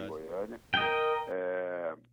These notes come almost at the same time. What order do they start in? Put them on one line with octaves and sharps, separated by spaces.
G5 D#5 A#4